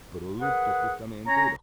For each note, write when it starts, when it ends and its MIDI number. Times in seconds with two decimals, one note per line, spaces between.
0.40 0.94 68
0.40 0.94 70
0.40 0.94 71
0.40 0.94 78
1.26 1.49 61
1.26 1.49 73
1.26 1.49 82